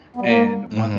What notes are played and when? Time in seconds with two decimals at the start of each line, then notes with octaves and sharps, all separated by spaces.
0.16 B3
0.21 G3
0.27 A#3